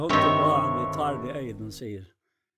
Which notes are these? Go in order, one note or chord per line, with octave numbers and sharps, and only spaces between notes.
G2 D3 D#3 C4 C#5 E5